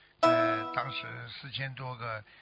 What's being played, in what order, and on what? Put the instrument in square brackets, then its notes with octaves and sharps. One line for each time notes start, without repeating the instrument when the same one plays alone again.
[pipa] B3 E4 E5